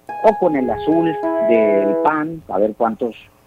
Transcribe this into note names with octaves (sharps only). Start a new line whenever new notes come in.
G#5
G#4
G#5
E4
B4